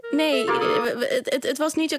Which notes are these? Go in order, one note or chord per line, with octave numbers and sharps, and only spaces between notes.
A#4
A4 E5
A#3 F4 G4
A4 D#6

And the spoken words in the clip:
Nee, het, het, het was niet zo.